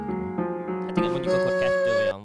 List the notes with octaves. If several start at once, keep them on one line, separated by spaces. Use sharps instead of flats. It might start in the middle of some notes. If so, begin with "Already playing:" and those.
Already playing: G#3 A#3
F#3
F3
F#3
F3
F#3 C#5